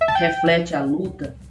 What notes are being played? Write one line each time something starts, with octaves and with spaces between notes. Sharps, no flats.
E5
A5
G5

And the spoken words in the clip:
reflete a luta